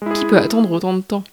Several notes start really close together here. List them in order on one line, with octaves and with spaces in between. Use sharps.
G#3 E4 G#4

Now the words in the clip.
Qui peut attendre autant de temps?